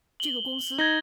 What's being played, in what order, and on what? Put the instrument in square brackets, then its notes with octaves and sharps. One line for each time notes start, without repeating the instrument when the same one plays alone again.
[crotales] F#7 G7
[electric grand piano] D#4 [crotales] G#6 A#6 G7